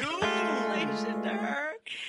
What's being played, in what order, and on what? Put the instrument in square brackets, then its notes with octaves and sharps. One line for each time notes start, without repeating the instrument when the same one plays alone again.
[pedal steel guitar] G#3 A3 F4